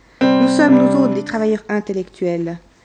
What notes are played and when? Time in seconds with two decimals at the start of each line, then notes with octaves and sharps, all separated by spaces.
0.21 C3 G3 C4
0.68 C3 G3 D4